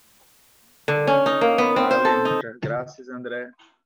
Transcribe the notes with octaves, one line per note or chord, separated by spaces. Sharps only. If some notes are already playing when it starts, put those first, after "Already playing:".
D3
C#4
D#4
A#3
B3
C4
C5
A4
D#4